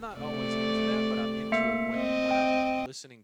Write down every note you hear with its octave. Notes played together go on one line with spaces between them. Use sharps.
C3 A3 D5
A#3 E5 C#7
C4 D#5
G5